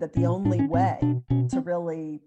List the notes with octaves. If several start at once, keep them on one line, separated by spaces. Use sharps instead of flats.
A#2 C#4
A2 D4
C#4
A2 C4
B2 D4
B2 C#4
C4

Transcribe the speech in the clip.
that the only way to really